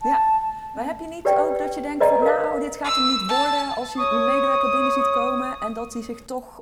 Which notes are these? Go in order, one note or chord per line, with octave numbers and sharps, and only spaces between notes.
A5
G4 B4 D5 G5
B4 D5 D#5 A#5
A#4 F5
E6
A5
C#5 C#6 D#6